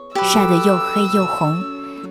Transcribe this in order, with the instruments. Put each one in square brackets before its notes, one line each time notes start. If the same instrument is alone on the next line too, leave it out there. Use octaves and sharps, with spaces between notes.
[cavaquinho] G4 B4 [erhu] E6